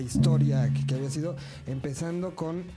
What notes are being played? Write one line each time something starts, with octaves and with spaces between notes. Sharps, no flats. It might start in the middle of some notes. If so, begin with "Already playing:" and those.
C#3 A3 A#3 C#4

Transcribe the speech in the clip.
historia que, había sido, empezando con